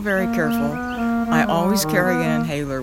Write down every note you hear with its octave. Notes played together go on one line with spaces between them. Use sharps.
A#3
A#3
B3
A#3
A#3
G#3
G3
D#3
B3
A#3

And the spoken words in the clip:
very careful. I always carry an inhaler